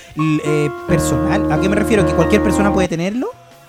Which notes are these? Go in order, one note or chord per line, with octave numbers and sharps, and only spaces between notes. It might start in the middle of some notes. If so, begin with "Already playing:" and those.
C#6
F4
D#2
F4
D#2
A#5
C4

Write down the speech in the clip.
eh, personal. ¿A qué me refiero? ¿Que cualquier persona puede tenerlo?